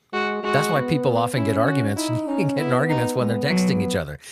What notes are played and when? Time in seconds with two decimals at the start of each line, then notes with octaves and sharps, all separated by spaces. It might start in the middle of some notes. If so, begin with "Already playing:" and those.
0.13 G#3 F#4
0.43 G#3 F#4
0.75 B3
1.36 C#4 E4
1.66 F#4
1.96 D#4 E4
2.27 C#4 D#4
2.58 B3 E4
2.88 D#4
3.19 G#3 B3
3.49 F#3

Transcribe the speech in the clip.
That's why people often get arguments, getting arguments when they're texting each other.